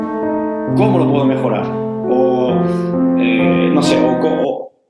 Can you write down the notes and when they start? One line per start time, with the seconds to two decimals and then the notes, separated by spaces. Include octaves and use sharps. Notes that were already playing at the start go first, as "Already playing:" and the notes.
Already playing: A3 D#4
0.23 D#4
0.67 C3
1.13 A3
1.59 A3
2.04 F#4
2.49 F3
2.93 C4
3.39 F3
3.84 D#4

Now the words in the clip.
cómo lo puedo mejorar. O, eh, no sé, o,